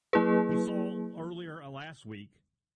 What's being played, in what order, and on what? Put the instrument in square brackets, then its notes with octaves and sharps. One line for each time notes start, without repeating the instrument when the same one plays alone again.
[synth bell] F#3 A#3 E4 G#4 B4